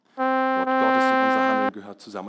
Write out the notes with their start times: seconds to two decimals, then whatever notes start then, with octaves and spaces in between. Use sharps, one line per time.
0.19 C4
0.66 C4